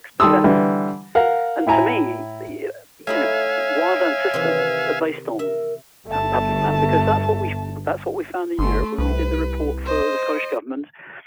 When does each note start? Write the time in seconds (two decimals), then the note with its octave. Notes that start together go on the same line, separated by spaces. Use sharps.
0.20 D#3 G3 A4 C6 D#6 E6
0.44 D3 E3 G3
1.15 A#4 F5 F#5
1.67 A2 E4 G#5 A#5
3.07 A3 D#4 E4 C#5 E5 F5 G#5
4.33 C3 D#3 E3
5.39 A#4 E5
6.08 G1 A3 A5
8.59 G1 A3 C6
8.98 C2 B4
9.86 C5 D#5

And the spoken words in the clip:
6%. And to me, you know, wildland systems are based on um, public land because that's what we that's what we found in Europe when we did the report for the Scottish government.